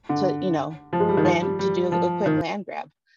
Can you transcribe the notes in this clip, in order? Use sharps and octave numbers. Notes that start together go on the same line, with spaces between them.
D3
F3
G#3
G3
D#3
F3
G3
G3
F3
D#3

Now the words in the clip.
to you know land to do a quick land grab.